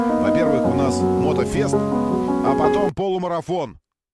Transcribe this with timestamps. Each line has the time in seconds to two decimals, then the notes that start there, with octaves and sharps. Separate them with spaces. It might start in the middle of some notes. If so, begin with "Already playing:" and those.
Already playing: A#3 B3
0.09 D#4
0.27 D#4
0.46 A#3
0.64 F#2
0.82 B3
1.00 F#3
1.19 C#3
1.37 G#3
1.55 C#3
1.73 G#3
1.92 B3
2.10 F#3
2.28 C#4
2.46 G#4
2.64 G#4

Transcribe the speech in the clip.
Во-первых, у нас Мотофест— а потом полумарафон,